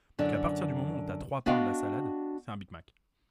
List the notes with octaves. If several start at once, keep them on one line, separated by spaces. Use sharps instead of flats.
F#2 D3 D4
B3 D4 F#4 D#5 F5 G5